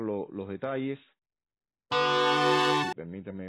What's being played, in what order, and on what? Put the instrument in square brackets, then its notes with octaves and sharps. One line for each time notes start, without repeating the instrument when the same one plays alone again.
[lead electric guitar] D3 [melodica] B3 F#5 [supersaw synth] F#4 A5 [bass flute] B4